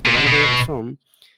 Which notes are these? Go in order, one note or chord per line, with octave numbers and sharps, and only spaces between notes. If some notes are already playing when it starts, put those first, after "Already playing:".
A#2
D3
B2